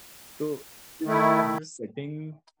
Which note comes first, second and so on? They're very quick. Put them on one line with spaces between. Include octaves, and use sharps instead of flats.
D#3 A3 E4